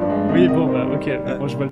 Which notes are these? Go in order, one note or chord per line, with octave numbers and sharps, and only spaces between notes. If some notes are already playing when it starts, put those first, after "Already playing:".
Already playing: G2 F3 D5
G#3
C3 D#5
D#3 D#5
D#3 C5
G3
G3
G3
A#2